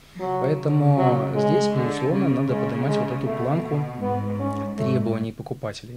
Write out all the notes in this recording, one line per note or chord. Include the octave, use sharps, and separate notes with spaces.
C#3 F#3
F#3
G#3
D3
C#3
C#3 G#3
G#3
B2 A3
G#2 B3
C#4
G#2 A3